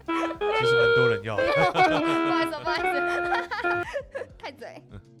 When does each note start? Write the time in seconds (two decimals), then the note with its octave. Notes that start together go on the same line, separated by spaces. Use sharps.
0.08 E4
0.41 G#4
0.51 A4
0.62 A#4
1.38 C5
1.48 D5
1.54 C#5
1.78 F#4
1.86 D#4
1.95 D4
2.02 E4
2.67 F4
2.78 F4
2.83 F#4
2.91 F4
3.64 F4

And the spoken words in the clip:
其实蛮多人要的，不好意思，不好意思，太嘴。